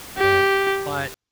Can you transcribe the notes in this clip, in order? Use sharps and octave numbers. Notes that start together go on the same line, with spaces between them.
G4